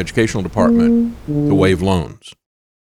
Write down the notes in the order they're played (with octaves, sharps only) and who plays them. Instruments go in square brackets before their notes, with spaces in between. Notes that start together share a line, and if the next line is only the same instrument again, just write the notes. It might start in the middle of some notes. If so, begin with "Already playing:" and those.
[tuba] A#3
D3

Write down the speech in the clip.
educational department to waive loans.